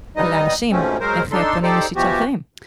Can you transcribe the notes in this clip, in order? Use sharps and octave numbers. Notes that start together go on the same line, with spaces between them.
G3 B3 D#4 D#5
G#2 B2 F3 A3 C4 C#4
F#3 G#3 A#4 C5
D4 D#4 A4 C6
D#4 G4 A4 C5 D5
B2 E3 F3 B3 F#4 G4